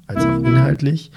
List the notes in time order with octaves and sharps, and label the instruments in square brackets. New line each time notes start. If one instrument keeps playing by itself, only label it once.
[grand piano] C2 C3 E3 A#3 [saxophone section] E4
[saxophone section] E4